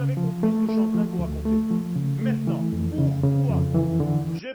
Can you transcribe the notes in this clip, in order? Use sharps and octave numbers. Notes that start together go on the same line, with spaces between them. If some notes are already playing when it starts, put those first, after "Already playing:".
Already playing: C#3
F3
A3
A3
F3
D2
A3
F3
C#3
A3
E3
F2
C#3
C#3
F2
E3
D3